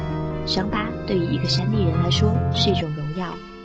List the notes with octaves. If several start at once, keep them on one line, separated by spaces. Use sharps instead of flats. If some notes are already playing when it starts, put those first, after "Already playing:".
Already playing: D#2 D#3 F#4
D#4
C4
D#4
D#4
C4
C3
C4
C#3
F2
F3 G#4
F2
F2
A#3